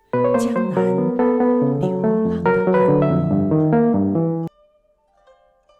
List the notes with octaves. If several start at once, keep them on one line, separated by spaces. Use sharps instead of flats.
B2 B4
C#5
A#3 C5
F#3 C5
F#3 A#4
B3
B3 A4
B3
C#3
F#3
A3
F2
F#3 A#4
F#3
B4
D3
E5
F2
G2
D#3
A#3
G2
E3